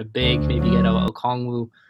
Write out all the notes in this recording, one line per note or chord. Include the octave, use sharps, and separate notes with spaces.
D2
F#3